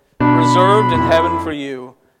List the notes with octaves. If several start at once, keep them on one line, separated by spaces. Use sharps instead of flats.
B2 D4 B5
F2 E4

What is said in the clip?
reserved in heaven for you.